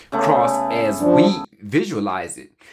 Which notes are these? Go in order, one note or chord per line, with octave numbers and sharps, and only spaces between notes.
C#3 A3 B3
F3 D4